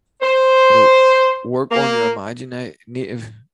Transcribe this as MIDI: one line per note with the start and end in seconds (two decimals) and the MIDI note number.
0.22 1.43 72
1.71 2.09 58